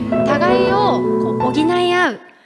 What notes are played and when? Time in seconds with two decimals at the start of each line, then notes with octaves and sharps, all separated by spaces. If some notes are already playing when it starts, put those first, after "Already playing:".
Already playing: E2 A2
0.11 B2 E5
0.29 F#3 D5
0.48 E2 B4
0.67 B2 B5
0.85 F#3
1.03 A3
1.23 B2
1.40 A5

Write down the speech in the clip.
互いをこう補い合う